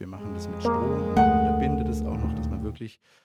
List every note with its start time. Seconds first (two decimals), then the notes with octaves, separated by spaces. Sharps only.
0.12 F2 G#3
0.65 A#3
1.16 D2 A3 F#5
2.04 D#2 A#2